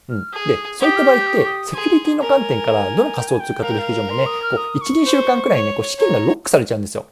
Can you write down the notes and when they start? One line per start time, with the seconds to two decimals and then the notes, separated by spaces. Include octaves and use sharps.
0.10 F6
0.33 G#4 D#6
0.81 G4 D#6
0.96 F6
1.12 G6
1.27 D#6
1.37 C#6
1.46 D#6
1.74 G#4 C6
2.22 A#4 G#5
2.69 G#5
3.16 G5
3.27 G#5
3.40 G5
3.63 A#4 F5
3.71 G5
3.79 F5
4.10 C6
4.26 D#6
4.42 F6
4.57 D#6
4.81 C#6
5.05 C5
5.51 C#5
5.98 C#5 A#5